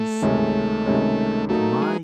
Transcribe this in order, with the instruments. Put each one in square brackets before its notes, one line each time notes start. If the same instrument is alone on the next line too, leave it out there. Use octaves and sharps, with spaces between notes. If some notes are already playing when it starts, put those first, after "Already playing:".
Already playing: [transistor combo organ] A3
[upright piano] C#2 C3 D#3 G#3 C#4
C#2 C3 D#3 G#3 C#4
[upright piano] F#3 A#3 D#4 [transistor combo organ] A3
[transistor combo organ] G#3